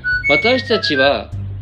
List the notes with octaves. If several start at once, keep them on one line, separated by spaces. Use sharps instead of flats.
F#6
C#7
C#7
A#6
E5
G#6
G6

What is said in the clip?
私たちは